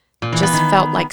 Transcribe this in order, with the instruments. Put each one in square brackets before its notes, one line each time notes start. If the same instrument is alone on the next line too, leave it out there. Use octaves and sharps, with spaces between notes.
[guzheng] A#2
E3
B3
D#3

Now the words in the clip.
just felt like